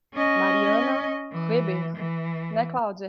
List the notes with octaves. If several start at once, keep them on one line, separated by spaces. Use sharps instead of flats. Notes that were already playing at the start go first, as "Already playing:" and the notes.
C#4 D#5
E3
E3